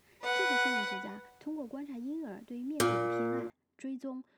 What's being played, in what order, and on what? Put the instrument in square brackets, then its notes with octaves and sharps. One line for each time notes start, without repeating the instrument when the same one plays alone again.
[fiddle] B4 F#5
[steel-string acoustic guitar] A#2